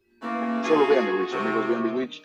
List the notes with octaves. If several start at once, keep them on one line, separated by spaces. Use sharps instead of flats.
C#3 E3 A3 A#3
A3 F4 F#4 G#4
C3